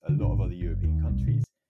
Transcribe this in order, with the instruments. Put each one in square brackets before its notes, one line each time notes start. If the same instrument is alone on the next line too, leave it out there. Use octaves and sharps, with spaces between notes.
[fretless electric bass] D3
A1 G#2 C3 D4
F#1
D#2
D#1 B1 G3
A#2 D3